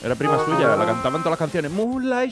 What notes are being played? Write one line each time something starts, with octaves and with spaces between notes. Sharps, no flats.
D#3 G#4
F#4
C#3 D#4
D#3 C#4
F3 C4